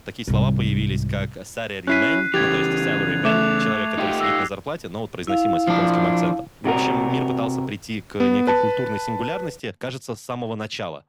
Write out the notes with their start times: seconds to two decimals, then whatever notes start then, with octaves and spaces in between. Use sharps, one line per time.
0.27 C2 G#2
1.87 C#4 E4 F#6 B6 C7 D#7
2.34 C#3 E3 G4 G#6 A6 F7
3.25 A3 E5 D6 F#6 E7 F7
3.97 D#4 F4 G4
4.20 E6 A#6 C7
5.27 E4 F5
5.67 F3 D4
6.65 C3 F#4 A#4
8.20 B3
8.47 B4 A5